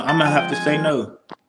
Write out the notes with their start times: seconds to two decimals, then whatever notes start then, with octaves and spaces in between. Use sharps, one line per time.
0.09 A5
0.25 F3 G#3 C4 G#5
0.39 G5
0.53 G#5